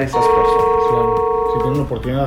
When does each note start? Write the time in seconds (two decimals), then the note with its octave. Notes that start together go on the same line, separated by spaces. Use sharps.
0.13 A4 A#4 F#5 A#5 C#6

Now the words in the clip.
a esas personas. Claro. Si tienen la oportunidad de